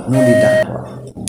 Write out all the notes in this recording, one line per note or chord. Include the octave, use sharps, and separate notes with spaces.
D#5